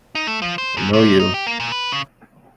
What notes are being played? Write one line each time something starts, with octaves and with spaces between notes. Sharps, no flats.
D#4
A3
F3
C5
F#2
C3
D#4
G4
A#3
A#2
B4
C#3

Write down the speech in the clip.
and know you,